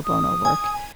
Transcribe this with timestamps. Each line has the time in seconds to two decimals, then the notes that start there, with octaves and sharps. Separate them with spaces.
0.05 D#6
0.45 G#5